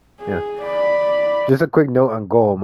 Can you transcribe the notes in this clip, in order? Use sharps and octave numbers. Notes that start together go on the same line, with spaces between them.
G#4
D5 B5